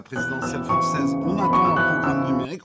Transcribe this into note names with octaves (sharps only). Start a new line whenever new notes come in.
E2 F#6
E2 E6
E3 C#6
C#3
E2
B5
E2 C#6
E6
E3 F#6
C#3 E6